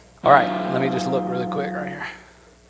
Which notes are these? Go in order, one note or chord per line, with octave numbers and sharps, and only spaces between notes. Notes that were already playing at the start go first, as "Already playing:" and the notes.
F#3 D#4 F4 F#4 G#4 E5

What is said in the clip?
All right, let me just look really quick right here.